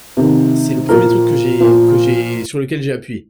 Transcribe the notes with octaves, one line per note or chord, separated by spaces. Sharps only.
C3 D#3
A#2 F3 A#4
A#2 F3